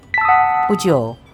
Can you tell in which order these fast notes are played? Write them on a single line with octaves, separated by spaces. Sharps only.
B6 A5 E6 D#6 F#5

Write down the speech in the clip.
不久，